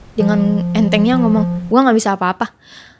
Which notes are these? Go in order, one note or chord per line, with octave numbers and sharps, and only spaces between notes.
F3
F3
F3